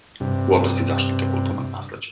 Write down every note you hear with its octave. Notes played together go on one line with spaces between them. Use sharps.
G2 C3